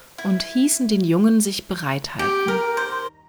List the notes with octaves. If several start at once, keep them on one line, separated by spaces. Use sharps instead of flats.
E4
G4
A#4
C5